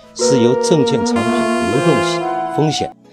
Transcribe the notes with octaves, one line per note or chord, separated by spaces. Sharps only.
A#3 F#4 A#4 B4
A3 F4
E3 A#4 C5
E4 F#5